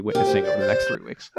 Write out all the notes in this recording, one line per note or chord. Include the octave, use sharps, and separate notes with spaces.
A#4
G4
C5
D5
C5